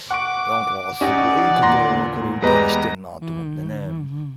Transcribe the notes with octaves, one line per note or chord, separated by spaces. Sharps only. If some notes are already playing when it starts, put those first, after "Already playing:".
F#5 C#6 D6 D7
C#4 D#4 G4 D5 F#5
E2 A#2 A#5 C6 A#6
E2 G3 G#3 B4 D#5 A#5